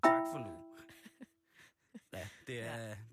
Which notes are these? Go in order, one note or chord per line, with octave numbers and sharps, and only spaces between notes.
E4 E5 G5 B5 E6